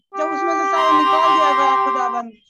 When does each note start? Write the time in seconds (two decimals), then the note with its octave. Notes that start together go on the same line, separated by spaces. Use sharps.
0.14 G4
0.74 A#5 C6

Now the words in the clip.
जब उसमें से सारा निकाल दिया गया खुदावन